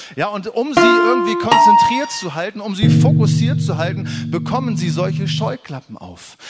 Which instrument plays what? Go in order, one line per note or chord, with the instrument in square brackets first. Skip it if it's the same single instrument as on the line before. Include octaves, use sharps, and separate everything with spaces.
[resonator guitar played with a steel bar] F4
A#5
[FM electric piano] A2 C3 D#3 A#3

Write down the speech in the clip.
Ja, und um sie irgendwie konzentriert zu halten, um sie fokussiert zu halten, bekommen sie solche Scheuklappen auf.